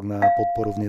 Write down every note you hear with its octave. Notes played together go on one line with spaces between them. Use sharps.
F5